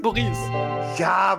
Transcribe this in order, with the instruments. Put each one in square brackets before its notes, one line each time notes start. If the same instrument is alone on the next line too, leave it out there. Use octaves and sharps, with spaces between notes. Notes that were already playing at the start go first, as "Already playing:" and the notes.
[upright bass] A#2 D#3 [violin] G4 C5
[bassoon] D3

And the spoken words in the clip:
Maurice. Ja,